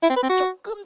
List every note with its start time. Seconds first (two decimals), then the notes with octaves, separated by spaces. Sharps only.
0.03 E4
0.09 C4
0.16 B4
0.23 C4
0.29 F#4